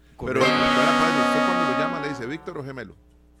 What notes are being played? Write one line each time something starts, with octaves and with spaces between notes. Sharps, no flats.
D3 F#3 B3 C#4 C5 D#5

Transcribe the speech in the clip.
Pero, ¿verdad, padre? ¿Usted cuando lo llama le dice Víctor o gemelo?